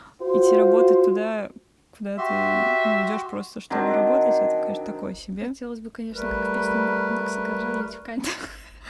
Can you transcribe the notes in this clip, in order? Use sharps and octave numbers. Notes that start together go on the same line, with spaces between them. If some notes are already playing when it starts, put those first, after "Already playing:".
F4 F#4 C5
F#4 G4 E5 C6
D#3 F#3 C4 D4
G3 A3 A#4 B4